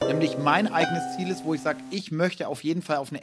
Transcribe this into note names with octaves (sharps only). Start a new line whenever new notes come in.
C3 E4 G4 G#4 B4 C5 D5 D#5
F#5 G5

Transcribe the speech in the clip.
Nämlich mein eigenes Ziel ist, wo ich sage, ich möchte auf jeden Fall auf eine